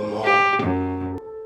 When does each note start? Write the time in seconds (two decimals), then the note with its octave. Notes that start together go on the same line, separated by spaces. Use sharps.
0.24 G4
0.63 F#2